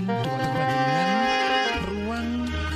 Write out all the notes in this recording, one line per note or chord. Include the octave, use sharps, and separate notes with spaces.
A#3
C4
C4
C4
C4
A#3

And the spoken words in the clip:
dumateng panjenengan ruang